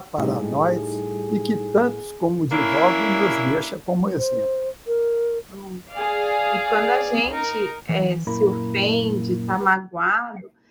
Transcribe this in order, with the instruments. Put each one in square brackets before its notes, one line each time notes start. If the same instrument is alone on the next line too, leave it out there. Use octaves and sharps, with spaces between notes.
[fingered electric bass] A2 [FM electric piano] G3 D#4 G4 [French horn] G#4
[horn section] A#3 C#4 D4 E4
[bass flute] C5
A#4
[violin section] G#4 D5 F5
D#4 A#4
[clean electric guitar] E3
F#2 A#2 E4 A#4 B5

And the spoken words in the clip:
para nós e que tantos como o Divaldo nos deixa como exemplo. Hum. E quando a gente é, se ofende, está magoado,